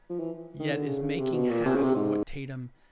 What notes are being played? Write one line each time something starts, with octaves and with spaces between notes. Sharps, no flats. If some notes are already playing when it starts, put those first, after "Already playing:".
F3
E3
D#3
D3
C#3
C#3
C3
B2
A#2
C3
C#3
C3
G#2